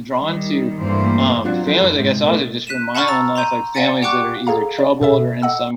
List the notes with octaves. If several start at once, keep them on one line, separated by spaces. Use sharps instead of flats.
D#3 G3
G2 E3 G3 A3 A#3 C5
F#3 C4 D4 F4
D3 F3 F#3 G4 A4
F#2 E4
G#2 C3
B2 D#3 A3
F#6 B6 D#7 E7
F#5 A5 B5 C#6 F6
A#5 E6 A6
A#5 C6 G6 D#7
D5 F5 F#5 G#5 A6 C#7
G4 F#5 G5 C#6 D6 F#6
G#4 A4 F5 A#5
D5
B2 A4 E5
D#5 F#5 E6